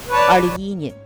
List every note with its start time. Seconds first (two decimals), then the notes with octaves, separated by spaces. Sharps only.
0.08 B4
0.11 C#5
0.13 A5
0.16 D5